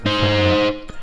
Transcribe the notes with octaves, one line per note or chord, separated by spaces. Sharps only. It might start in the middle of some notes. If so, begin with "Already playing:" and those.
D#4 C5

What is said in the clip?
さんが、